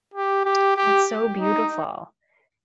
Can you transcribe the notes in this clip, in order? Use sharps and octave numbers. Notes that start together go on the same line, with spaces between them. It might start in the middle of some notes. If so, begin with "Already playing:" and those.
G4
G4
G4
D#4